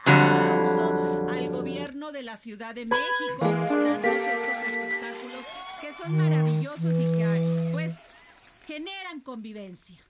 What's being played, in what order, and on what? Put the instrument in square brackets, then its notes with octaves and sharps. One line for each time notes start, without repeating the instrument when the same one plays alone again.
[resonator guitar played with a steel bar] F2 D3 F#3 G3
[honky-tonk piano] B4 B5 [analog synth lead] G#6
[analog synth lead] E3 [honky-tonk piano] G#3 A#3
[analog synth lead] D4
[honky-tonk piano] A#3 G4 A4 [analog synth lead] B6
[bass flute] D#3
E3